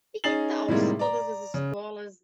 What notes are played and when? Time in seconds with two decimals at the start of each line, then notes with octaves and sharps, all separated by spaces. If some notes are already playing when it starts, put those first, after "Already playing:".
0.24 C#4 D#4 G#4 A6 C7 F#7
0.68 A2 C3 D#3 G3 G#3 A#3
0.99 D5 A#5
1.54 C#3